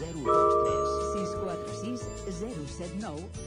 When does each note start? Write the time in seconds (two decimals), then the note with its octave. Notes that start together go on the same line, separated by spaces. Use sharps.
0.25 F4 G#4 A#4 D#5 D6 E6